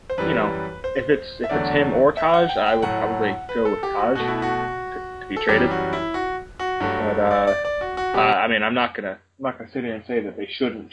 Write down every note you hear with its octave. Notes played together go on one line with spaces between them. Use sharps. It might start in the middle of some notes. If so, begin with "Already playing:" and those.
C5
F#2 E3 G3 B4
C5
E5
E2 D3 F#3 A3 D5
E5
F#5
G5
G5
A2 F#3 A3 F#5
B4
A4
G4
F#4
B2 A3 F#4
E4
F#4
A4
F#2 E3 G3 G4
F#4
E4
F#4
F#4
G2 F#3 A3 F#4
D5
D5
D5
F#4
F#4
B2 G3 G4